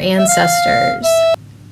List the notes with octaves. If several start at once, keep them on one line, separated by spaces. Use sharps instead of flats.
E5
F5
E5